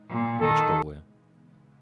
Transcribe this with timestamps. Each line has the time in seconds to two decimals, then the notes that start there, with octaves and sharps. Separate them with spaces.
0.09 A#2
0.40 D#3 A4